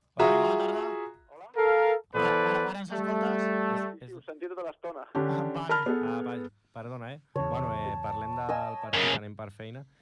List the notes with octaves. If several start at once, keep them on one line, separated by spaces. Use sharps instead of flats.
F4 F#4 G#4 E5 A#5 D#6
A4 A#4 F5
E3 B3 A4 B4 C5 D5
G3 A3
D3 C#4 D4 G4
A#4 A5 B5 F6
B3 G#4 A4 B4
E2 C#3 C#5 A5
D#5 G#5 E6
F#2 C#3 A#4